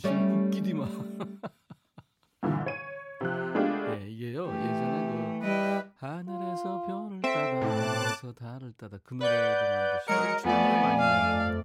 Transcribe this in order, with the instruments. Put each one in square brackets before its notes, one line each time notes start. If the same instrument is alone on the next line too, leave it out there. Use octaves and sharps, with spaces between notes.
[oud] G3 A3 C#4
[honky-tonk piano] G2 A#2 D3 E3
C#5 D#7
C3 F3 F#6
G#3 A3 B3 D4 F4 G4
[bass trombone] E3 [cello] A3 [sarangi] G4
[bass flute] G3 [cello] E4 D#5 [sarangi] B4
[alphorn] F4
[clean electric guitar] C4 [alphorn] A4 [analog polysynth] E5
[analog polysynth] A2 [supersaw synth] A5 D6 F#6
[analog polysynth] B4 F#5 G6 [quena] D5
[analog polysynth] F#3 G#3 C#7 [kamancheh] A#4 [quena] D#5
[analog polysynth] F2 A3 D5 [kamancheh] B3 [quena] G#5
[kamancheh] F5